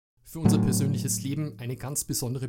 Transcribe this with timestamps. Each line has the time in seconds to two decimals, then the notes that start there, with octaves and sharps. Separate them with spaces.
0.45 A2 F#3 A3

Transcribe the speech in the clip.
für unser persönliches Leben eine ganz besondere